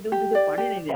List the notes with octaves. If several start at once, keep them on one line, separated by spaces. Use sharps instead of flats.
G4
D5
G4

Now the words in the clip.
देऊन तिथे पाणी नाही